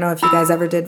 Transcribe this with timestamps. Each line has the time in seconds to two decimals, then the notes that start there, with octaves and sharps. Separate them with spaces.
0.23 E4 B5 E6